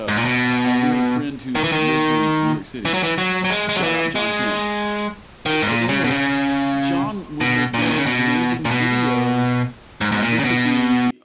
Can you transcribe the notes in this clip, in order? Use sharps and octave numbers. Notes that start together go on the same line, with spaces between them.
G#2
A#2
B2
D#3
E3
D#3
E3
F#3
E3
F#3
F#3
G#3
G#3
F#3
E3
G#3
D#3
G#2
A#2
C#3
B2
C#3
B2
A#2
E3
D#3
C#3
B2
A#2
B2
G#2
G#2
A#2
C#3
B2